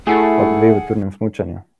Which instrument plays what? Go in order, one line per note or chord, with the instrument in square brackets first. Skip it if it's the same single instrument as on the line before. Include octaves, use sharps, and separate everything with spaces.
[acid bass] A3 [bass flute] E4 [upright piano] G#4 A4 [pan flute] F#5